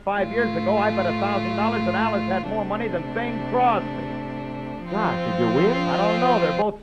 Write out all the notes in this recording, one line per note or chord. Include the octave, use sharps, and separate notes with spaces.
A2 A3 F4
C3 A3 D4
F3 C4 F4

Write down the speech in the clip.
five years ago, I bet a thousand dollars that Alice had more money than Bing Crosby. Gosh, did you win? I don't know. They're both